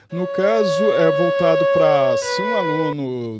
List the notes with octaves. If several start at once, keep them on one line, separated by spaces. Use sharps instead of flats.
C#5
B4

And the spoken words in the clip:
No caso, é voltado para se um aluno